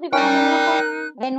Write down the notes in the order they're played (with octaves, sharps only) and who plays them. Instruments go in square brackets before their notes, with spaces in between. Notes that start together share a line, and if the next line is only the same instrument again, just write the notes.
[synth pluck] C#4 [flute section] D#4 F#6 [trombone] A#4 [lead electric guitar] D5 G5